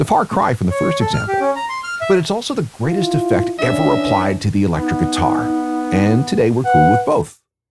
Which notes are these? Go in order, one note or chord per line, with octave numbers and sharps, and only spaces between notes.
C#5
A4
F6
G4
C#4
A#5
C6
F6
E5
E4 F4
E3 C#4 D4 E5
B3 D#4
B4 F#5